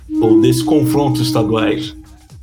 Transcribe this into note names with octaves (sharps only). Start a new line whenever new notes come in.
D#4
F4
E4
D#4